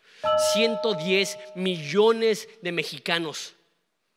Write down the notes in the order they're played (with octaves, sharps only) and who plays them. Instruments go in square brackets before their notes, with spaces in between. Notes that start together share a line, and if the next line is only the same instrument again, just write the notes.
[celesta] D#5 A5 E6 F#7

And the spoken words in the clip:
110 millones de mexicanos